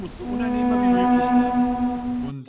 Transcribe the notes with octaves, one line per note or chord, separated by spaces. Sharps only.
B3